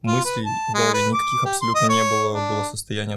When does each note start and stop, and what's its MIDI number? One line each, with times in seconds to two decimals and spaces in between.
0.07 0.21 65
0.25 0.38 71
0.46 0.74 81
0.74 0.91 56
0.94 1.08 71
1.14 1.42 86
1.45 1.56 67
1.62 1.74 84
1.75 1.87 75
1.89 2.29 73
2.34 2.67 62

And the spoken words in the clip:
мыслей в голове никаких абсолютно не было, было состояние